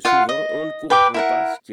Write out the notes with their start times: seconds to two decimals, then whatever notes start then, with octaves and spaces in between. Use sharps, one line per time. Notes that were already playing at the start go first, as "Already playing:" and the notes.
0.05 F4 F5 F#5
0.29 D#5
0.90 B4 G5 D6
1.14 E4 A#4 F#5